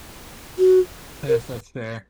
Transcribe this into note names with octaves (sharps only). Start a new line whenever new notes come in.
F#4
A#4